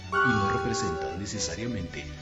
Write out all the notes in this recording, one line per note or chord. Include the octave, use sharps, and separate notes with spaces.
G4 C#6 F6 F#6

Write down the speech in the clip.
y no representan necesariamente